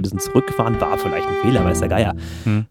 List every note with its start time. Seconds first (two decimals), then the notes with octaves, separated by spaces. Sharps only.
0.16 G4
0.74 A3
1.57 A#1 E2